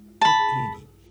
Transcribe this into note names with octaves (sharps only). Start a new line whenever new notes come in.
A5 B5